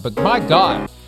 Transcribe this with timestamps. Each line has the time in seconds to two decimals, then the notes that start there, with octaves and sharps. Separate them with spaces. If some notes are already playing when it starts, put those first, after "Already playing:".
0.17 A#3 C4 C#4 G#4 C#5
0.35 G#2
0.50 F3 C#4 G4 C5 G5
0.67 C#2 G#2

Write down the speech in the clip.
But my God. Yeah.